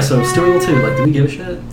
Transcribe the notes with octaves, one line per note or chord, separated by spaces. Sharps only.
F#4
C5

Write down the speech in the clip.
So Stuart Little 2. Like, do we give a shit?